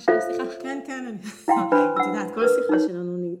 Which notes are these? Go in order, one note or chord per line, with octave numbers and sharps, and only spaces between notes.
F4 A4 C5 C#5 E5 F5
E4 F5 G5 C6
D4 B4 C5 B5
F#5 E6
A#4 B4
D#4 C#5